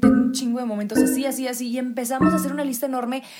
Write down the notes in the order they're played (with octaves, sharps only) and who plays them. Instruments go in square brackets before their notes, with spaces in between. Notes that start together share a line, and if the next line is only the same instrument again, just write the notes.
[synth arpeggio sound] G#3 A3 C4
C4 D#4 A#4
F#3 D#4 E6